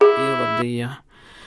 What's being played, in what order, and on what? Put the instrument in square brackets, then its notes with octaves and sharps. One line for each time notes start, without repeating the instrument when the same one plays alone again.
[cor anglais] E4 [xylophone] G#4